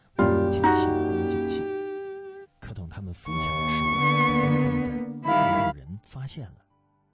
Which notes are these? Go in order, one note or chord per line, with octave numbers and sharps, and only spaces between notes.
F#2 A#2 G3 F4 G4
D#4 F#4
D#2 C#6
D3 A#3 B3
D#3 G3 E4 F5 B5